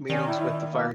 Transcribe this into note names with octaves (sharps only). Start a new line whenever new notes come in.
D#3 C#4 D5
E4
E4
A#3